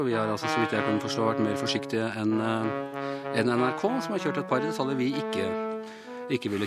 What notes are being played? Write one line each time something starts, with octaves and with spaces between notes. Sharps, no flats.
E3
D#3
C#3
C#3
B2
C#3
C#3
C#3
D#3
E3
F#3
A3
A3
A3
B3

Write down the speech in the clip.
og vi har altså, så vidt jeg kunne forstå, vært mer forsiktige enn en eh, NRK, som har kjørt et par detaljer vi ikke ikke ville